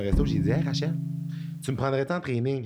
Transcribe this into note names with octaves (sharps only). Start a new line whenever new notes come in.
C#3 E3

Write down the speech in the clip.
resto. J'ai dit, hey, Rachel, tu me prendrais en training?